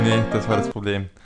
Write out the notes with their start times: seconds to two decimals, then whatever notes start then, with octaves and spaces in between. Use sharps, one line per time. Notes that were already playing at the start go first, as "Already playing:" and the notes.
Already playing: F3 A#3 C#4
0.11 C#5
0.31 D#5
0.51 C3 G3 A#3 F5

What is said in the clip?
Nee, das war das Problem.